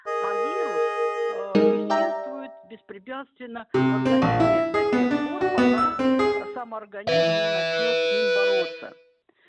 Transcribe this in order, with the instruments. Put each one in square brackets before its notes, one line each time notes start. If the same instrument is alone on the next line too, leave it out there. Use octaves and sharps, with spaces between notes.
[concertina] G#4 D#5 [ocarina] A#4
[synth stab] G3 G#3 D#4 G#4 A#4 D#5
G4 D5 E5 G5 A#5
[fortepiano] C3
C4
A#1
E4
G#4
B3
D4
F#4
B3
E6
C4
G#4
[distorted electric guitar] B4 E5